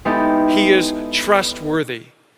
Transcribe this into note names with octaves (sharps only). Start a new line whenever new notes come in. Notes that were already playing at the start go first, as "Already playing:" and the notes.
G#3 B3 D#4 E4 G4 A4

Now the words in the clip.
He is trustworthy.